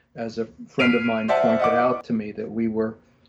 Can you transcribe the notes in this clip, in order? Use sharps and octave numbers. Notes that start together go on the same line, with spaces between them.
F6 B6 C7 D7 D#7 F7
C5 D5 E5 F#5 A5
D#5 F#5 D6